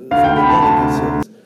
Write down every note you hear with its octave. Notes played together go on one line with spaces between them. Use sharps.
D2 F5
D2 G5
B5
C3 A5
D2 A5
C3
D2